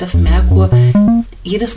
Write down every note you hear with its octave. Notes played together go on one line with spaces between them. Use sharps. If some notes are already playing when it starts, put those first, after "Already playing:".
F2
B1
F#2
B2
G#3
A#3